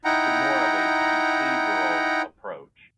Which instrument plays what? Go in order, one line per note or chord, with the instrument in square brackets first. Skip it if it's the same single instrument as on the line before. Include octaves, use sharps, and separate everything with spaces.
[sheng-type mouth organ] D#4 E4 F#5 G5 A#5